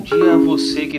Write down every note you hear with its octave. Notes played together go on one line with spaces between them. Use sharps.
G#4
E4
C#4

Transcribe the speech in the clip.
dia a você que